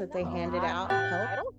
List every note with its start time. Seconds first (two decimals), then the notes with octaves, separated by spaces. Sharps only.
0.21 F2 B3
0.90 A2 G4 G5 F#6 A6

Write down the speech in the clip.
that no, they handed I, out I, helped? I don't